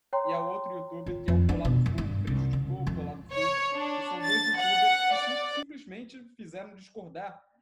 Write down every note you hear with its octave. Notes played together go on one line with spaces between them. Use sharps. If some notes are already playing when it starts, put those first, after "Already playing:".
C#5 G5 A#5 C6
F4
F2
D4
B2
F#2
G2
C2
C#3
F2
C#5
D4
A6
F#5
D5